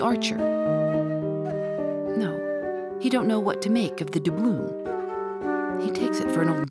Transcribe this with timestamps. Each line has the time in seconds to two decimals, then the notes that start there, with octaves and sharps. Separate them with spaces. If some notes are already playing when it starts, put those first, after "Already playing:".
Already playing: G4
0.10 A3
0.38 D#4 D#5
0.66 D#3
0.94 D#4
1.22 G3
1.45 F#5
1.50 G3 D#5
1.78 D4
2.06 G4 D5
2.34 G3
2.62 F#4
2.90 G3
3.18 F#4 C5
3.46 G3
3.74 F#4
4.02 G3
4.29 D#4 A#4
4.57 G3
4.85 F#4 A#4
4.92 A4
5.00 G4
5.07 A4
5.13 G3
5.41 D4 F#4
5.69 F#3
5.97 G3 D#4
6.25 C4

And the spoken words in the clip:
archer. No, he don't know what to make of the doubloon. He takes it for an old